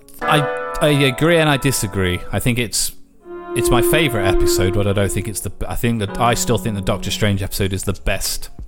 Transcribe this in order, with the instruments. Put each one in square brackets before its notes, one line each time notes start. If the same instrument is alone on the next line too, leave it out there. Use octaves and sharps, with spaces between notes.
[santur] B3 D4 E4 A4
[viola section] D#4 F4
[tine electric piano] F#3 G#4 B4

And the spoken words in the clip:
I, I agree and I disagree. I think it's it's my favorite episode, but I don't think it's the. I think that I still think the Doctor Strange episode is the best